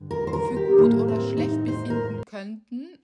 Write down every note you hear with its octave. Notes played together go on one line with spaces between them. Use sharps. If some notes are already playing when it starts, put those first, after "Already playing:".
Already playing: G2 D3
A#4
C5
A#4
G4
A2 A#3
C4
D#4
C5
A#4